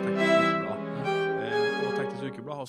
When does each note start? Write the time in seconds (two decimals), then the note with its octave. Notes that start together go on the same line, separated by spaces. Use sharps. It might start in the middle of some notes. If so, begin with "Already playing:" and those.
Already playing: E3 G3 C4
0.18 E4 E5
0.62 E3 G#3 C#4
1.04 G4 G5
1.48 G3 A#3 C#4 G#4 G#5